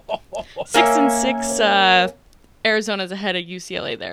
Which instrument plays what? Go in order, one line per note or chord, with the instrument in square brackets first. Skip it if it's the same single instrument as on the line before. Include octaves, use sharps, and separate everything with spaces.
[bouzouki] A#3 C#4 E5